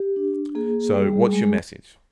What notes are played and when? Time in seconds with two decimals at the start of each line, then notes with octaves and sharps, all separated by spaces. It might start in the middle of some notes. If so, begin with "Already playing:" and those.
Already playing: G4
0.16 D4
0.55 A#3 G#4
0.94 G3
1.33 G#3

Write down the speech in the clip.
So, what's your message?